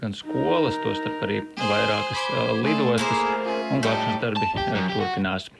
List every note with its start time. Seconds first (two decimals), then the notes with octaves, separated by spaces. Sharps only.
0.25 D#4 A#4
1.57 G#4 C5 C6
2.15 C5 B5 D6 G#6
2.64 A3 G#4 A4 D5 C6
2.98 A#3 E4 G#4 A#4 C5 B5 D6
3.45 C#4 F4 G#4 E5
3.83 A2 G3 D#4 E4 G4
4.36 A5
4.57 G4
4.74 F#2
4.89 G4
5.00 F#4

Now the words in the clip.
gan skolas, tostarp arī vairākas lidostas, un glābšanas darbi turpinās.